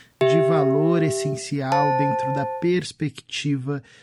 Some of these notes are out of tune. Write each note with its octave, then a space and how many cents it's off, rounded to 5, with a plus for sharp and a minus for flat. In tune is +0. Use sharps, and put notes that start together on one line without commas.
G4 -10 E5 +10
C5 +0 A5 +0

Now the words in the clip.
de valor essencial dentro da perspectiva